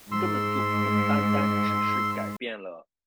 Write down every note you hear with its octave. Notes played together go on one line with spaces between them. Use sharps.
G#2 C6 E6